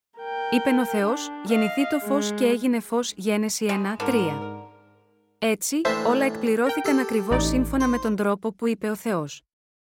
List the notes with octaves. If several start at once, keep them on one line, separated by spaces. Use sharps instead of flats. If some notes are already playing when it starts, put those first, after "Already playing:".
A#4 G5
D4
D#5 F5
G#3
G#3
G#2 D3 A#4
A2 E3 D4 C5 E5 A5
A#4 G5
G4 A4
A1 D#4 D5
C5